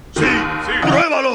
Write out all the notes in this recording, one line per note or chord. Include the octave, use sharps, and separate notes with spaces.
D#2 D#3
C#3 E3 D#5 F#5